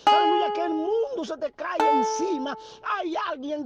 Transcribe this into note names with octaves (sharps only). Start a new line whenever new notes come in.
G#4
A4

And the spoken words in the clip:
aleluya, que el mundo se te cae encima, hay alguien,